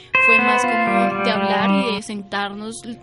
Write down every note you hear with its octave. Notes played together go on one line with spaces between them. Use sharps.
C5
B3
F4
G3
G3
G3
G3